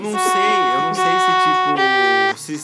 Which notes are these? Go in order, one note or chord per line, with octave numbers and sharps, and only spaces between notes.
F#4
F#4
G4